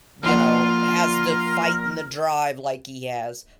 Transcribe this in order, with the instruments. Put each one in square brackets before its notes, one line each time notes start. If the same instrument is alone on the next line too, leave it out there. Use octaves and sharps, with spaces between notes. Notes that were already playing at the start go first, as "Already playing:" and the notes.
[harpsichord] A#1 D4 F#5 [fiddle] F4 [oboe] A#4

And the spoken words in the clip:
you know, has the fight and the drive like he has.